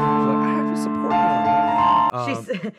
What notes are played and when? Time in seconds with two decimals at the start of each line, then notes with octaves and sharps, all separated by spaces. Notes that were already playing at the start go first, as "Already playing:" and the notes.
Already playing: D3 A3 A5 C6
1.10 F5 A5
1.45 F5 A5
1.68 A#5
1.78 A5 C6